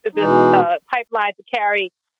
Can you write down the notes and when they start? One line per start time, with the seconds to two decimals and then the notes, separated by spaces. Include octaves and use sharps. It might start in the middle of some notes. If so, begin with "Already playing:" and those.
0.15 D#4
0.18 E3
0.20 G#3
0.23 B2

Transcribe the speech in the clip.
this uh, pipeline to carry